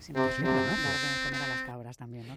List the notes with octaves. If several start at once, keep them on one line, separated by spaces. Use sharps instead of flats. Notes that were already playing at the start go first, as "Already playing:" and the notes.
C3 C4
C3 C4
C4